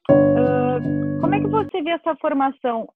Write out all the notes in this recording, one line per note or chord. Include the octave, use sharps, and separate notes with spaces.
G1 C#5
G1
G1
G1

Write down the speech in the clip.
uh, como é que você vê essa formação?